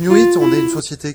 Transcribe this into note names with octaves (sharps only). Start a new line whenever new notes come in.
F4
E4